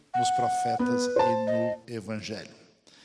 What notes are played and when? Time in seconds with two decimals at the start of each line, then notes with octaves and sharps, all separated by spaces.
0.14 F#5
0.79 B3 B4
1.16 C5 A5
1.47 D#5